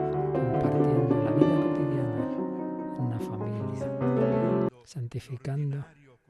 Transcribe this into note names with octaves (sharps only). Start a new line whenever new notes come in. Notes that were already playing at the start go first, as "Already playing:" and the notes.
Already playing: D2 D3 E4 F#4
D3 G4
C4 F4
D3 E4
D4
D3 D4
C#4 F4
D4
C#4
D#4
D#3
D4
F4
F4
C#4
C4 D#4
F#3
D#4
D#4
B3
F#3
G#3
C3
C#4
C3 B3
A3 C#4
A3
F3
G3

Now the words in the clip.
compartiendo la vida cotidiana en una familia, santificando